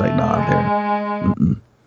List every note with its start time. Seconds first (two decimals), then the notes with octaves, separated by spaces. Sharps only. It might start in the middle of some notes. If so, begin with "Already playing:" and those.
Already playing: A3
0.36 G#3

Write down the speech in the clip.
like, nah, they're, mm-mm